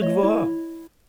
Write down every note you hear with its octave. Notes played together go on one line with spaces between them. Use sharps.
A3 C#5 D#5
E4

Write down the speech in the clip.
גבוהה,